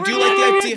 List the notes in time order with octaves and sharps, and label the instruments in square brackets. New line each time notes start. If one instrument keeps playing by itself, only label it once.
[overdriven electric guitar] G4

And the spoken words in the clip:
do like the idea.